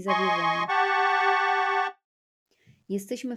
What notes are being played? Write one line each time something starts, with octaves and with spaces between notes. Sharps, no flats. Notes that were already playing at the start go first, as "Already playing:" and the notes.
D#5 G#5 C6 C#6
G4 F#5 A5 C#6